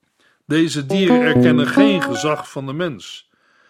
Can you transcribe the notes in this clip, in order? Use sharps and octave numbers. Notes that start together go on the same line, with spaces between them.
G3
B3
B2
C#4
F#5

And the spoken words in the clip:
Deze dieren erkennen geen gezag van de mens,